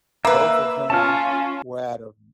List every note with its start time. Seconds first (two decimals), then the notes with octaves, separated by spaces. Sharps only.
0.25 A#3 B4 E5
0.90 C#4 F4 A5 F6